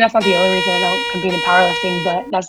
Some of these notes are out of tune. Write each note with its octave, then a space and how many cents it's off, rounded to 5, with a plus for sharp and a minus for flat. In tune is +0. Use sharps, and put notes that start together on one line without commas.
A#4 +40
A#4 +40